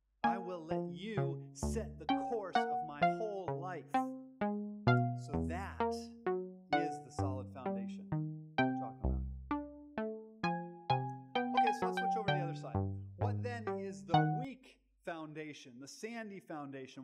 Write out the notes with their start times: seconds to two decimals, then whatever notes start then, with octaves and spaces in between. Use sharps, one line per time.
0.24 A#3 G#5
0.71 F3
1.17 C#3
1.63 D2
2.09 C#4 G5
2.55 A#3 F#5
3.01 F3 F5
3.48 C#3
3.94 C4
4.41 G#3
4.87 B2 F5
5.34 E2
5.80 A#3
6.26 F#3
6.73 D3 F#5
7.19 G2
7.66 G3
8.12 D#3
8.58 C3 G5
9.04 C2
9.51 D4
9.98 A3
10.43 F3 G#5
10.90 C3 G#5
11.35 B3 G5
11.57 G5
11.67 G#5
11.82 F#3
11.97 G5
12.28 D3 G5
12.75 G2
13.21 G#2
13.67 G3
14.14 D#3 F#5